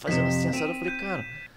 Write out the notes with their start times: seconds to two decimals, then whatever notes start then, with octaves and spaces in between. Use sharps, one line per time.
0.07 F2 A2 C3 B6 E7
0.53 C4 D#7 E7
0.85 G6 D#7